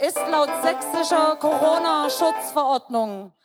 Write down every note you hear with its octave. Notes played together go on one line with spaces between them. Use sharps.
C3 G3 D5
D5
C3 G3 E4
C4
D3 A3
E4
D3 A3 D4
C3 A3
C4
D4
C3 A3 E4
G4
C3 G3 C5
A4
C3 G3